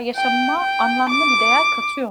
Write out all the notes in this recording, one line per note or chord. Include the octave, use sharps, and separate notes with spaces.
G5
G5
D6